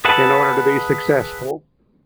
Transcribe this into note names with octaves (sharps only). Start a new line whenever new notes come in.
G#4 B4 E5 F#5 A5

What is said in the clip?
in order to be successful.